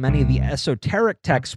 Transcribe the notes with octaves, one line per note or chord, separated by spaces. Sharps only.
C2 C3
C3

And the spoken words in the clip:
many of the esoteric texts